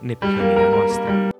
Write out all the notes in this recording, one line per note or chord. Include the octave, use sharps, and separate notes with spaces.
G3
A#3
A#4
A#4
A#3
G3